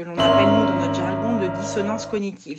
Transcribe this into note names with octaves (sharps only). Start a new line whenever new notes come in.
G#1 C#4 A#4 E5 C6 F#7